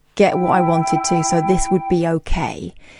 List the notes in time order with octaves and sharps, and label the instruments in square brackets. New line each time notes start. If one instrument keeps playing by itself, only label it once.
[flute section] E4 G5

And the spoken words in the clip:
get what I wanted to, so this would be okay.